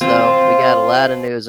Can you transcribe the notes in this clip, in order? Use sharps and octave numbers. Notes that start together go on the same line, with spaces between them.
C4 F4 C5